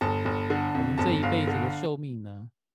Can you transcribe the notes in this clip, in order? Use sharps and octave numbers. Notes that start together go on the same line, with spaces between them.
G1 A5
G1
D3
F2
G1 A5
G1 F5
D3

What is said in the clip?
我们这一辈子的寿命呢，